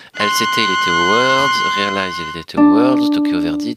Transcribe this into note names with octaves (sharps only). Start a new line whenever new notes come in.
C6 F#6
D4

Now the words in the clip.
LCT, il était au Worlds. Realize, il était au Worlds. Tokyo Verdi.